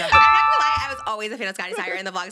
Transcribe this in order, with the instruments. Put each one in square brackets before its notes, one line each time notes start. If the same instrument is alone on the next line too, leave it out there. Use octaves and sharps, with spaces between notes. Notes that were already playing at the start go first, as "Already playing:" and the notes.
[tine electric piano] A5 D6 E6